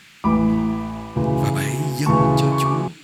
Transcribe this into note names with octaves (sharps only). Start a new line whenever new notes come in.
A1 A2 E3 B5 D6
D2 C#3 E3
D2 C#3 E3 A5 C#6
C#6
D6